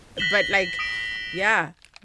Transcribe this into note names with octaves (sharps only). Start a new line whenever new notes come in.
F#6 A#6 B6 E7 F#7 G7
D#6 D7 E7